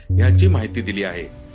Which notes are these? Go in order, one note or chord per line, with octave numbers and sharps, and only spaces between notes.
F#2